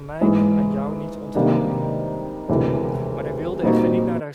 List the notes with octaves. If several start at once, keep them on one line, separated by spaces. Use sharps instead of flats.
G#2 E3 G#3
C3 D#3 G3 A#3 D4
E1 D2 C3 E3
A#2 G3 C4 D#4 F#4